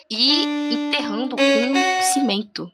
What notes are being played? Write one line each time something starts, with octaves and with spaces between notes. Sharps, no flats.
D4
C#4
F#4